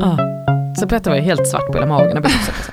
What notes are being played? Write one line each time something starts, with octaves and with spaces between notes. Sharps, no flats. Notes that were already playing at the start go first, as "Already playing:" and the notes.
Already playing: F#3
C#3 E5
C#3 F5
F#3
F#3 E5
C#3 C5
C#5
C#3
D5
F3 D5